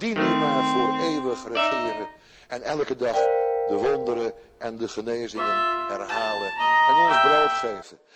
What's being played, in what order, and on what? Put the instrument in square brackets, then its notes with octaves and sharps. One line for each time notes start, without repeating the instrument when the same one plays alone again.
[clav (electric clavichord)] D#3 A3 [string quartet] C4
[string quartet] D#4 [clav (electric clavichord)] D5 E5
[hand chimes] A#4 F5 G5 [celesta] C5 D5
[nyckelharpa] F4 E5
A5
D#5 A#5
E5 G5